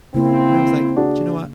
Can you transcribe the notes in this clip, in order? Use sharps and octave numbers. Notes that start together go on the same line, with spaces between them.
C#3 A#3 C4 E4
D4 F#4 G#4